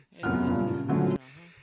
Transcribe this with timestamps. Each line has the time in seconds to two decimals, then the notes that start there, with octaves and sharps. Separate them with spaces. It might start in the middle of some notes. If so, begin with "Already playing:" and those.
0.23 F1 F#2 F#3 B3 F#5 F6
0.45 G2 A#2 C#3
0.88 A#2 D3 F3 F#3 A3 C#4